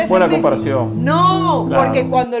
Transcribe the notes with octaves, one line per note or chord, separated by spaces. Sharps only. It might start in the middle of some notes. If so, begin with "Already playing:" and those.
Already playing: A3
E4
A2
E3
E4
C4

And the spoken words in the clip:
ser Buena comparación. No, porque cuando